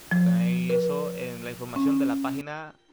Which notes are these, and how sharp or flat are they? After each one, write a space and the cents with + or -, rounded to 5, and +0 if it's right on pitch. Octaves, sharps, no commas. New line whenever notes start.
F3 +25
B4 -40
C#4 -15